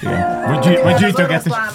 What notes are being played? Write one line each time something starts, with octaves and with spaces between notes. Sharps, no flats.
D3 D#3 A#3 F4
G#3 C4 E4 C#5